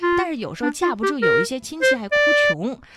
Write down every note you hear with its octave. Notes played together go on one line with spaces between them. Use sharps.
F4
D4
F4
G4
A#4
C5
D5